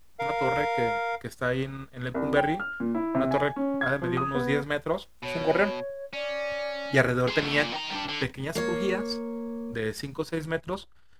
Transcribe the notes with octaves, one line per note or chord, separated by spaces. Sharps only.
A#4 F5
C2
G5
F6
A#2
E4
C3
G#5
C#4
G#6
F3
D#6
B3
B2 C#5
C#4 D5
G#4 C5
B2 A3
A#2
D#3 A#5
G3 D4
D3
A#3 C#5